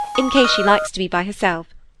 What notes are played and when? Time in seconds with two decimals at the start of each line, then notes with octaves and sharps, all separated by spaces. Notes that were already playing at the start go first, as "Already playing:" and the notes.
Already playing: G#5
0.15 C#6 D#6
0.37 F#6
0.44 D#5 F6